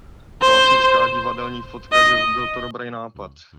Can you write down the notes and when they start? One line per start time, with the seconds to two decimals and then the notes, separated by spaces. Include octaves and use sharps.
0.42 C5
1.92 D#5